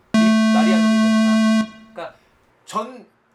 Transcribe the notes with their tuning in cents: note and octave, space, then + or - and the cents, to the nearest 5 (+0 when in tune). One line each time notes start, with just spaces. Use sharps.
A3 +0